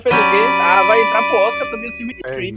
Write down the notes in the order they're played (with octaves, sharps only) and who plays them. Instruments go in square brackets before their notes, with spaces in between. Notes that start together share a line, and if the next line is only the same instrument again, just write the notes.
[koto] F#3 C#4 G4 [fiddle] D5 [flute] B5 [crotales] B6 D#7